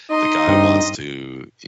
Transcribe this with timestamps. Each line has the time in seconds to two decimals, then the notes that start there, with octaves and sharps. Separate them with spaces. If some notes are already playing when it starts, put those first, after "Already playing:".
0.11 D#4 D#5 C6
0.48 G2 C4